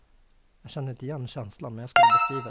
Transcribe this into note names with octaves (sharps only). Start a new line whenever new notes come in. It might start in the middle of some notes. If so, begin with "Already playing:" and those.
F5
A#5
E6